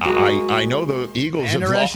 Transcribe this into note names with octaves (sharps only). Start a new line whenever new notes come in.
G#3 A#3 F#4